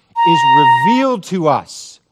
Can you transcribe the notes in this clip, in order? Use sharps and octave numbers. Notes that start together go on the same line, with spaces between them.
A#5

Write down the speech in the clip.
is revealed to us.